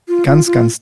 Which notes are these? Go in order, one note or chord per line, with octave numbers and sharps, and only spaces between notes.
F4
F4
F4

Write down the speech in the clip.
ganz, ganz